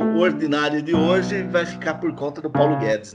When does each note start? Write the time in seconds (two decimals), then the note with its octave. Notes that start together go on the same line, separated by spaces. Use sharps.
0.01 A3
0.27 D4
0.94 B1
2.55 C#3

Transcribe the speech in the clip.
ordinário de hoje vai ficar por conta do Paulo Guedes,